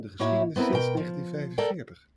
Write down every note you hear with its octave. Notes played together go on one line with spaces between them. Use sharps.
A2 A#3 E4 F#4 C#5 E5
B3 C4 E4 A#4 B4
B2 A#4 G5
F3
A4 A#4 D5 G5